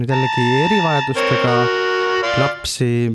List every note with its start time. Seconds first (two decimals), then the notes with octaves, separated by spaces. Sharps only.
0.12 A5 A#5
1.16 C4 A#4 C#5
1.47 F#4 A#4
2.23 D5 F5 C6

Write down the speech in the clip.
nüüd jällegi erivajadustega lapsi,